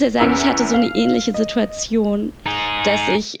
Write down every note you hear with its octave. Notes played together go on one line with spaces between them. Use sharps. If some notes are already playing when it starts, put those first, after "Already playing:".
E2 C#4 E4 A#4 E6
F5
D#5
D#4 G#4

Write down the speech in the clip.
ja sagen, ich hatte so eine ähnliche Situation, dass ich,